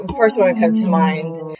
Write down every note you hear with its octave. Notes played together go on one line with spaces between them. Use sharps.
C#4
B3
A3
F#3
E3
D#3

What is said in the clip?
first one that comes to mind.